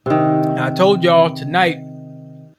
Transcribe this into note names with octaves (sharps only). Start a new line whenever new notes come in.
C3 D#3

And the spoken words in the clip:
Now, I told y'all tonight